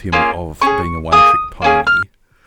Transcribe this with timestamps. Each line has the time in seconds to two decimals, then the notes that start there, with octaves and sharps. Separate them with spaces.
0.12 A#3 C#4 F4 G#4
0.62 C#4 G#4 C#6
1.12 F4 G#4 D#6
1.16 A#3
1.62 A#3 C#4 G#4
1.87 F6